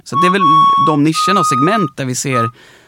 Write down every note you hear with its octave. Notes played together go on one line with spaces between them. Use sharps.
C#6
C#6
D#6
D#6